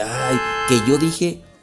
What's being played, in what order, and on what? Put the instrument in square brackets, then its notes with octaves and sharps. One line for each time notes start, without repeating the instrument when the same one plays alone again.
[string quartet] A4 G#5 C6 E6 F#6 G6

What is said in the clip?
Ay, que yo dije